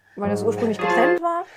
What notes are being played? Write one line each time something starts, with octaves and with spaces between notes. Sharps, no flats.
G#2 F#3
F3 F4 G#4 C5 C#5 A5